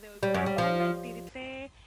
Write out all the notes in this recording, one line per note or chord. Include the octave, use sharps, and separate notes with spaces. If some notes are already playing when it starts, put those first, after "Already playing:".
G3
F#2
G3
F3